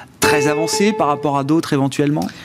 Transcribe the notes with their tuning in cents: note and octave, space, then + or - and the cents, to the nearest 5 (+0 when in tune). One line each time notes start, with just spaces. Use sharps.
A4 -15
A4 -25